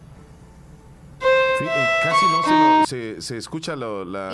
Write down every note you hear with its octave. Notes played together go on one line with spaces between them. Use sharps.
C5
E5
C#6
D#4